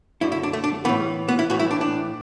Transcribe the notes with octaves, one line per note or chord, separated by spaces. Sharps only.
F#2 D3 E4
E4
D4
A3
D4
A2 E3 B3
B3
E4
A2 E3 F#4
E4
D4
D4